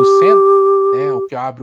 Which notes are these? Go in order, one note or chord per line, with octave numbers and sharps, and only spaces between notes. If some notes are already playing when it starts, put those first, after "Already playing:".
Already playing: G4